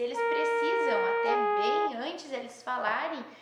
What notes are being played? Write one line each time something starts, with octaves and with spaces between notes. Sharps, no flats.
A#4
G#4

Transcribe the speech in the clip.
Eles precisam, até bem antes eles falarem,